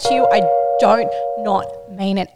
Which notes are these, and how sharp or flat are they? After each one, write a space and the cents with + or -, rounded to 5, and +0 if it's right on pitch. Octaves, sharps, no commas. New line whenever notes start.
A#4 +30 C#5 +15 F5 +0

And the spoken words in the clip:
to you, I don't not mean it.